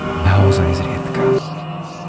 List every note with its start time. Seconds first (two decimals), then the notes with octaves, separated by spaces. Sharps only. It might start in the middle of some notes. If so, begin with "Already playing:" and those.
Already playing: E2 B2 G3
0.37 C3 G3 D4
1.16 C3 G3 D4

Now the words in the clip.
naozaj zriedka.